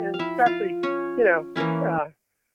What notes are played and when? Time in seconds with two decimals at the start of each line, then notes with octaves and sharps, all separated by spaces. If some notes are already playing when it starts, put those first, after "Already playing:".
Already playing: F3 G4 G5
0.14 F5
0.19 E4 E5
0.46 F4 F5
0.83 C#4 C#5
1.56 E3 A#3 C#4 E4